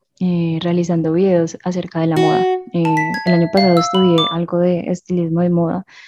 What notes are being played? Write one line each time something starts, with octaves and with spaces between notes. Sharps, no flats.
F#4
A5
B6
G#6
E5
F5
E6
B5
D6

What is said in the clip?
eh, realizando videos acerca de la moda. Eh, el año pasado estudié algo de estilismo de moda,